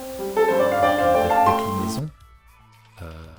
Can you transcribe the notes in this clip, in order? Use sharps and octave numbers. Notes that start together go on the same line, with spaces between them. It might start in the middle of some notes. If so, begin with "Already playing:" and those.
Already playing: C4
G3
A4
G2 C5
D5
F5
D4 D5 G5
C5 F5
A3 D5 G5
F5 A5
A3 G5 C6
A2